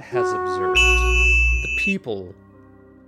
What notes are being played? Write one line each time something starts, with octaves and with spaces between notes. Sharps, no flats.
F#4
A#1 D#7 E7 F#7